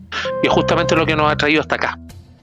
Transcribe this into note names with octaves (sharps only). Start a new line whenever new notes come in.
C5
C2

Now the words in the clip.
Y es justamente lo que nos ha traído hasta acá.